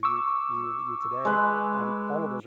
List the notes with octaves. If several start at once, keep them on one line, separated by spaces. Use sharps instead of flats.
C#6 D6 E6
G#3 B4